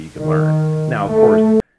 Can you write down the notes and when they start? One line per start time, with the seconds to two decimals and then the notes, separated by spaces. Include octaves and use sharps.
0.18 D#3
1.08 A3